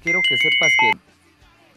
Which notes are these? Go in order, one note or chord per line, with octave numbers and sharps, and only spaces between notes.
C7
F#7
C#7
F#7
C7
A5